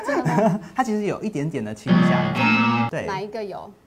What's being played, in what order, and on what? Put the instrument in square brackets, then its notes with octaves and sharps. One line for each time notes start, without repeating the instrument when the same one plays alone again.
[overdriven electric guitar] C#2 [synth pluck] F3 G3 [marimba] A#3 F4 D5
[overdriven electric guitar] A#2 [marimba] A3 [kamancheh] A#5 E6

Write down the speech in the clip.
真的吗？它其实有一点点的清香，真的吗？对哪一个有？